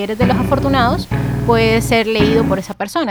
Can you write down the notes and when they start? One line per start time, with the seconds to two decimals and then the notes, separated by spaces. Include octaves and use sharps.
0.21 B1 G2 F#3 G3
1.11 A#1 C#3
2.19 D1 E2 A2 C#4